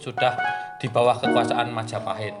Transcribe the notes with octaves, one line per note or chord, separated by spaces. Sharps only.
F#5
F#5
G#5
A#3 D#4 F#4 F#5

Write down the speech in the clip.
sudah di bawah kekuasaan Majapahit.